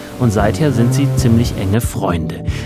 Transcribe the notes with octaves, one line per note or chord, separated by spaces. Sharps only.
F#2
C3
F#2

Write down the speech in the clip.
Und seither sind sie ziemlich enge Freunde.